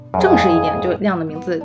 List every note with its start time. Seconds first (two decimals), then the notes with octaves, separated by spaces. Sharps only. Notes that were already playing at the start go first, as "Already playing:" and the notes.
0.14 F#2
0.19 F2 G#4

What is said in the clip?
正式一点就那样的名字。